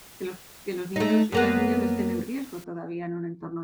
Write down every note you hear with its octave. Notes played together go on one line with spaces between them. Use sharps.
A3 D#4
F#2 A#3 B3